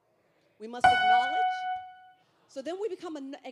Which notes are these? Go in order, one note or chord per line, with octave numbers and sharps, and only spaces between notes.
F#5